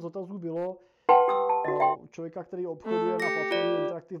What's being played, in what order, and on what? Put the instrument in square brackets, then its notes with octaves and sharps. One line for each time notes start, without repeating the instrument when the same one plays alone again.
[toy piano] B4 F#5 G5 A5 C6
G4 D#6 E6
A5
F#4 D#5
E5 G5 C6
[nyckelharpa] A3 A4
[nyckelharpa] G4 [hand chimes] A#6 C#7
[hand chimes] F4 D5